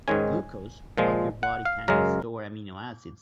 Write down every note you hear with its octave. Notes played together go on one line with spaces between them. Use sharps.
G#2 D#3 G#3 C#4 G#5
A#2 F3 G#3
F#5
F5
F#2 C#3 G#3 A#4